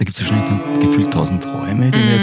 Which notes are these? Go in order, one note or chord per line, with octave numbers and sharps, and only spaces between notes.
C#3 E3
D3
C#3
C#3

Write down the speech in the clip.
Da gibt es wahrscheinlich dann gefühlt tausend Räume, die man Mhm.